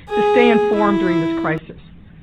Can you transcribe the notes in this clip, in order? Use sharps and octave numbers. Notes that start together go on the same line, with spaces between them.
G#4
E4